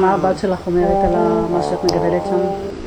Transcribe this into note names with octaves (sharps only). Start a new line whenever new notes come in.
G3
A3
D2
F2
G3